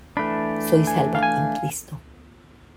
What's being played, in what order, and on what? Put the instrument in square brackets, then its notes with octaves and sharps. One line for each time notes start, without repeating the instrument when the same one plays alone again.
[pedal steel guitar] E3 A3 D4 [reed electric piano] B5
[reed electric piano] G#5
F5
G#5